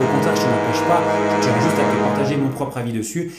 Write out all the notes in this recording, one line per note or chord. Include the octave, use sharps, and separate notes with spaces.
D#2 G#2 E3 G#3 A#3